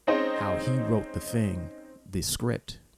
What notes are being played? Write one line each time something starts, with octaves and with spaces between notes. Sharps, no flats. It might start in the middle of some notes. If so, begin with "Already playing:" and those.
G#3 C4 C#4 D#4 C5 D#5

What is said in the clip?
how he wrote the thing, the script,